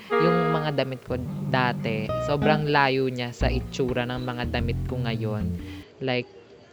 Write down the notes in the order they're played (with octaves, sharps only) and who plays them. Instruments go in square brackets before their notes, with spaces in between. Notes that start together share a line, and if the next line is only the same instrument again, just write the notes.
[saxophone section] A#3 G#4
[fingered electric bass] A1 E2 G2
D3 F#3 G3
[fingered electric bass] C2 B2 C4 [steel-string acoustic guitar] D#5
[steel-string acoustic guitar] G#3 F#5 [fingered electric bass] C4
[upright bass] A#1
F3
D#3
D#4
D#2
F1
C3
A#2
F2
D4